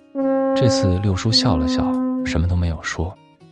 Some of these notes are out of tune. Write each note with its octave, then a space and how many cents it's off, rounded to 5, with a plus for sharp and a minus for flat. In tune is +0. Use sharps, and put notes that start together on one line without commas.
C4 +45
C4 -35